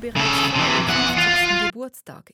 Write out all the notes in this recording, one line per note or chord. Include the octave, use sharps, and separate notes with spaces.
C#3 A4
C3 E3
E2 F#5
F4